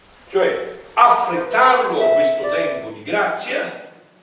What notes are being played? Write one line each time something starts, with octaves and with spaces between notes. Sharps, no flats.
C5
B4
E5
D5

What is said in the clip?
cioè affrettarlo questo tempo di grazia